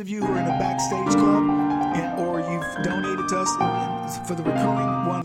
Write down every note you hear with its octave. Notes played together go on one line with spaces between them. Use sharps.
C3 D#3 G#3 D#4 G#5
F5
G5
G#5
A#5
C6
D3 G3 A#3 D4 D6
C6
A#5
G5
G5
G#5
G5
F3 C4 D#4 G5
F5
D5
C5
D5
C6
G#6
D3 G3 A#3 G6
G6
D#6
D6
D6
A#5
A#2 F3 A#3 F4 G5
C3 D#3 G#3 D#5
F5
A#5
D6
D#6